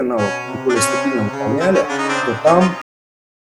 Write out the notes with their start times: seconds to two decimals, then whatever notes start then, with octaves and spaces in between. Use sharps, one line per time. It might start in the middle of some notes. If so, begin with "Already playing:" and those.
0.17 B2 C#4
0.45 C3
0.69 D4
0.75 C#4
1.32 C#3
1.60 D3 C4
1.74 C#4
1.89 C#3 D4
1.98 D#4
2.08 C4 D4
2.18 B2
2.46 C3 C#4 D#4
2.60 D#4 F4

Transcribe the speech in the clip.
навыком и более стабильно выполняли, то там